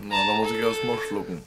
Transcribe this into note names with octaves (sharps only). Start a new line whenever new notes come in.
A5 A#5
A4